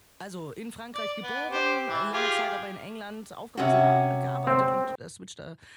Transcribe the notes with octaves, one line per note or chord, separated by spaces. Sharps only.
D5
B3
G4 C5
E3
F4 G4 G#4
C3 C#4 F#4
C4